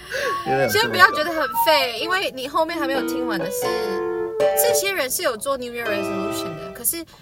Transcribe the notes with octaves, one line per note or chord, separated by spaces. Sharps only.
C#6
G5
F#5
G6
C#5
D6
C#5
E6
A#5
A#5
F5
A4
E4
B3 E4 A#4
B4 C#5
F#3 F4 A4
G3 A3 D5
A2 G4 D#5 E5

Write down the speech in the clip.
先不要觉得很废，因为你后面还没有听完的是，这些人是有做 New Year Resolution 的，可是